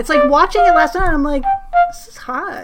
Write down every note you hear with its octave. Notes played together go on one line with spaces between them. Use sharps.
D5
F5
G5
F5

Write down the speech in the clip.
It's like watching it last night. I'm like, this is hot.